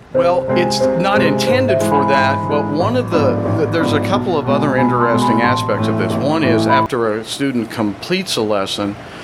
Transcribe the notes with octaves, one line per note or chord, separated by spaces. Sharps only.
C2 C5
C3 G#3 C4 G#4
C2 C5
C3 G#3 C4 G#4 C5
G#2 C5
C5 E5
E3 G#3
G#5 B5
G#2 G#5 B5
E3 G#3
A1
G#2 F3 B3 D4
A1
G#2 F3 B3 D4
B1
B2 G#3 B3
B1 G#5 B5
A5 C6
B2 G#3 B3
G#5 B5
A1 A5 C6
A2 E3 A3
A1
A2 E3 A3
B5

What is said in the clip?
Well, it's not intended for that, but one of the, the, there's a couple of other interesting aspects of this. One is after a student completes a lesson,